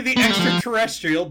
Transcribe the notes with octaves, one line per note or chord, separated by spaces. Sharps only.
B3
A3
G3
F3